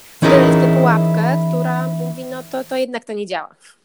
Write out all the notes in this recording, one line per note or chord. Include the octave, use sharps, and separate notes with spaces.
E3 C#4 D#4 E4 G#4 A#4